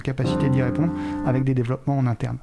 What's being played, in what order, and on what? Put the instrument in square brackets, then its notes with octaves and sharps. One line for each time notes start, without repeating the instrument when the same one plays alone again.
[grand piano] F2 D3 G3 C4 [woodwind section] D4